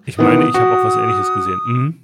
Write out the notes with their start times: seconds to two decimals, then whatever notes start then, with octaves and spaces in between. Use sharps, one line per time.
0.19 D#3 E3 B3 D#6
0.54 F#4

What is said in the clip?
Ich meine, ich habe auch was ähnliches gesehen. Mhm.